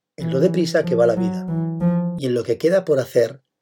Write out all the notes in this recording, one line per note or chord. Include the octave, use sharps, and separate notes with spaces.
E3
F3
F#3
E3
F3